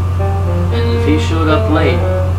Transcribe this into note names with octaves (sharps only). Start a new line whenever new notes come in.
G3
F3
A#3
A3
D#3
E3
F3
F#3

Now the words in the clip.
and if he showed up late,